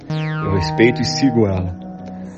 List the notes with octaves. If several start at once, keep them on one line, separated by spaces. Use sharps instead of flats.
D#3